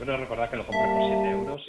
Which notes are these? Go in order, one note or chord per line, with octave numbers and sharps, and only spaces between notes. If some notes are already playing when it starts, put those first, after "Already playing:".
G3 A#3 E5 A5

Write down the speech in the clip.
creo recordar que lo compré por 7 euros